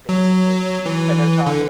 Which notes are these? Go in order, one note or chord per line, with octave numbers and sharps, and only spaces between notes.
F#3
E3
D3